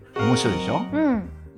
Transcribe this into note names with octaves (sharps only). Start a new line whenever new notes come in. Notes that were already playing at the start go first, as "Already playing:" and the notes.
C4 F#4 G#4 A#4 D#5 F5 F#5
F#3